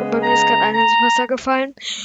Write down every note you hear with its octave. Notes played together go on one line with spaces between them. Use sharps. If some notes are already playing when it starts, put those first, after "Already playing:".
Already playing: C#3 G#3 B3
A#5
A#5